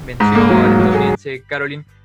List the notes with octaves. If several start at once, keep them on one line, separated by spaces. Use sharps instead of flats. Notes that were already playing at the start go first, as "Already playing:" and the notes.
G#2
A#3
F#3
G#2
F#3
G#4